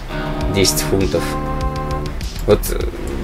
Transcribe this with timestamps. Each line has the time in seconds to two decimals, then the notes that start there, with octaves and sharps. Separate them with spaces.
0.10 D2 D#3
1.17 C4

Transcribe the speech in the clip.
10 фунтов. Вот э,